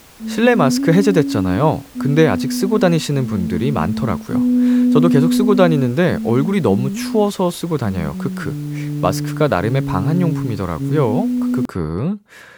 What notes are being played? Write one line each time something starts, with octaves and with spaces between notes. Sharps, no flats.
A3
B3
C#4
B3
A3
B3
A3
G3
B3
G3
F#3
D3
C#3
C#3
B3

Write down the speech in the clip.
실내 마스크 해제됐잖아요. 근데 아직 쓰고 다니시는 분들이 많더라고요. 저도 계속 쓰고 다니는데 얼굴이 너무 추워서 쓰고 다녀요. 크크. 마스크가 나름의 방한용품이더라고요. 크크크.